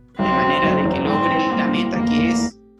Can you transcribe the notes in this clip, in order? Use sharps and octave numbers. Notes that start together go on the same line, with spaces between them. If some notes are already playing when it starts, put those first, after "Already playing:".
B1 C4
B2
F#1
E2
G#2 C4
E3
C2 A#3
B2
F1 A#3
E2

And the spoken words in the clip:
de manera de que logre la meta que es